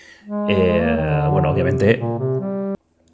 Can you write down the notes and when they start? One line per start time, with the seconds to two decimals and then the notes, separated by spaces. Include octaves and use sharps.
0.23 G#3
0.66 G#3
0.81 A#3
0.96 D#3
1.10 D3
1.52 C3
1.96 A#2
2.19 C3
2.40 G3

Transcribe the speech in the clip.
Eh, bueno, obviamente,